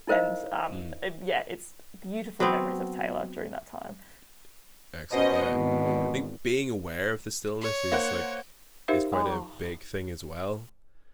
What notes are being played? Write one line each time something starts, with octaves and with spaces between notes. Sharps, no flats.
D#4 E4 A#4 C5 D#5 F5
F#3 B3 C4
B2 C#4 C5 D#5
G#1 E2
C#5
A#3 C5 F#5
D#4 G4 A#4 C5 E5 F5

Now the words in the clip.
and um, it- yeah, it's beautiful memories of Taylor during that time. Excellent. Yeah, I think being aware of the stillness is like is quite Oh. a big thing as well,